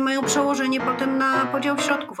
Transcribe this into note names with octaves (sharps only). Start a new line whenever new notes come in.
G2 D3 F#3 G#3 A3
G#4
B1 F3 A#3 B3 F5
B2 F#4 D#5 B5 E6
C4 D4 D#4 C5 E5 C6